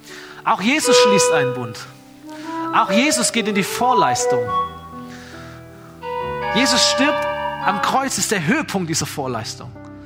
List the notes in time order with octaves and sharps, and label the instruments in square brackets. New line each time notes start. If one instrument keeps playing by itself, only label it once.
[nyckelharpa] B4 D#6
[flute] D#4
E4
E6
D5
D#5
G4
A4
A4
B5
F#5
B4
C#6
[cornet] B4 [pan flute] A#5
[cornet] D5 [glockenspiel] G#5 G#6 C#7 [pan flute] A#5
[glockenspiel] G6 F7
[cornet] C#4 [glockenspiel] G#5 D6 F6